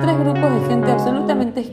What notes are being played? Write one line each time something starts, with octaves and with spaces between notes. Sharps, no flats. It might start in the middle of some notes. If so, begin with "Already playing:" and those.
Already playing: C#3
F#4
G#3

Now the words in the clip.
tres grupos de gente absolutamente